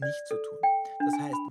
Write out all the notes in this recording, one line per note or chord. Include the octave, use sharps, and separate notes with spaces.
D5
A4
G5
D4
G#5
B5